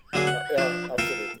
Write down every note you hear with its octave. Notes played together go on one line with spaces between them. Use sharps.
D3 F#3 A#3 G#4
F#5
F3 D4
F4 A4 A#4 G5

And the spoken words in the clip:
Ja, ja absolut.